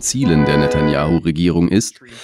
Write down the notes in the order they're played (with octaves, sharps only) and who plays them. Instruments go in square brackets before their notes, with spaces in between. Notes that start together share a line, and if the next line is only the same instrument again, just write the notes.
[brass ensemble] G#3 B3 B4